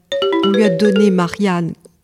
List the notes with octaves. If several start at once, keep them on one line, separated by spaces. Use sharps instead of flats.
C#5
G4
E4
G4
B4
C#5
B4
A4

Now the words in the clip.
on lui a donné Marianne